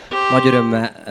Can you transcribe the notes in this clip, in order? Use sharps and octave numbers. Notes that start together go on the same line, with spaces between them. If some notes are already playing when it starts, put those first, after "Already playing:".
G4 C5